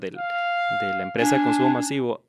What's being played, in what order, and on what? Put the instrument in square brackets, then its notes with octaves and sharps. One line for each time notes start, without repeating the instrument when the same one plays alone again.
[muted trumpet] F5
[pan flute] D4 [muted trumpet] G#5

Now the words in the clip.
del, de la empresa de consumo masivo